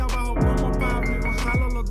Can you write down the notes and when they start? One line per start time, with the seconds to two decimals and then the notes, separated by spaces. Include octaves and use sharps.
0.13 D7
0.36 C#2 B2 F#3 A3
0.81 C#7
1.03 C7
1.25 C#7
1.48 C#7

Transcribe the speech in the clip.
abajo como Pablo y Gonzalo. Los